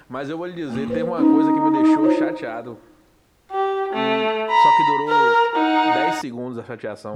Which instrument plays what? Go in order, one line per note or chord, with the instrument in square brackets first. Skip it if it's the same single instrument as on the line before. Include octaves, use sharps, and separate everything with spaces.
[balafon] A#3
B4 C5
[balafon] B3 C#4 [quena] D#4
[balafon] F4 C5 C#5
[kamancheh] G4
A3
A#5 B5
A#4
D#4 F#5